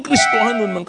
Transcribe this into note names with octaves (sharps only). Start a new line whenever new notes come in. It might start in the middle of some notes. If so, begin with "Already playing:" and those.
E5 F#5 G5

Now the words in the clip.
Kristohanon man